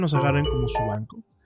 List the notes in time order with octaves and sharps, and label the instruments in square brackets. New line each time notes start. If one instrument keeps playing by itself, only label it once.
[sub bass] B2 [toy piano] F4 [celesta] C5 A5 C#6
[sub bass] F2
[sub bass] A#1 [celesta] G#4 A4 F#7
[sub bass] G#1
[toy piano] D#5 G5 A5